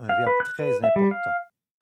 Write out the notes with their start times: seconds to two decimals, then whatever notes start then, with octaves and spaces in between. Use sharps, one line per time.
0.09 F5
0.27 B4
0.40 F#6
0.59 B4
0.84 E5
0.96 G3
1.11 F5